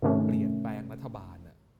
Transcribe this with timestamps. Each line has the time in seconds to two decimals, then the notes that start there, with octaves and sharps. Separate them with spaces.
0.02 G#2 C3 D#3 A3 C#4